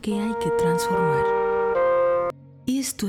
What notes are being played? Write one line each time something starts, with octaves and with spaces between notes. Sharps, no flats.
A#3 A#4
G3
F3 C5